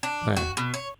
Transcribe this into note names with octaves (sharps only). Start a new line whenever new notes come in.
D4
F#4
B2
C#5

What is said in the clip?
Eh.